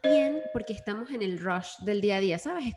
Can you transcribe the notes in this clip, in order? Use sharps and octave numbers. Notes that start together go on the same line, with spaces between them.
C5 D#5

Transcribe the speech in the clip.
bien porque estamos en el rush del día a día, ¿sabes? Es